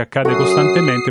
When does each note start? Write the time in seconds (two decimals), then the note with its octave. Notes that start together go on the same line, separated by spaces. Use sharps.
0.25 F#2 F#4 A4 D#6 C7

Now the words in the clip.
accade costantemente,